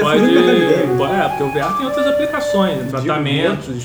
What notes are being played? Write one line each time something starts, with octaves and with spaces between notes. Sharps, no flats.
G#4
C#5
F#4
G5
G#5
D6
D5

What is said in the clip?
pode, fugindo do mercado de game. pode- É, porque o VR tem outras aplicações, tratamentos,